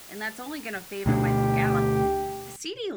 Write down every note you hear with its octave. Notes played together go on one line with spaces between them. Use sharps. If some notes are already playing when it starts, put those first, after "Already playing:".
D2 B2 D4 G4